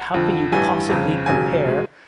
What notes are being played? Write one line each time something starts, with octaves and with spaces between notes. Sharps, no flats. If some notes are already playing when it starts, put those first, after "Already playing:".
Already playing: F#5
F2 D3 F3
A1 G2 E3 G3 G#5
G1 F2 C#3
E1 D#2 C#3 F#3 G#5
B2 G#3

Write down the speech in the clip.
How can you possibly compare